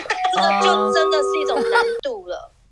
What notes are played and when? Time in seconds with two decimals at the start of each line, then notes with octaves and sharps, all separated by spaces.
0.15 F#5
0.59 G4 B4 C#6 D#6
1.48 A#4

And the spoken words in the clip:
这个就真的是一种难度了。